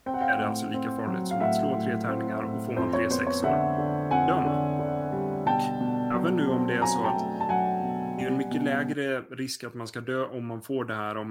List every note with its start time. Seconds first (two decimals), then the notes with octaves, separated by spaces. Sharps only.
0.06 C4 G5
0.14 F#5
0.21 F5 G5
0.39 A2
0.74 C4
1.07 F#3
1.31 F5
1.41 A2 E5 F#5
1.75 A2
2.09 C4
2.43 A2
2.76 F2 C5
2.93 C#5
3.10 B3 C5
3.27 C#5
3.43 D3 E5 F#5
3.78 D3
4.11 F2 F#5 G#5
4.45 D3
4.79 D3
5.12 G3
5.46 B2 G5 A5
5.81 B2
6.14 F#3
6.48 C4
6.81 F#3 G#5 A#5
7.04 G5 A5
7.15 A3
7.41 A5
7.49 F#3 F#5 G#5
7.83 B2
8.17 G3
8.51 B2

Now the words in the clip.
är det alltså lika farligt som att slå tre tärningar och får man tre sexor dör man. Och även nu om det är så att är en mycket lägre risk att man ska dö om man får det här om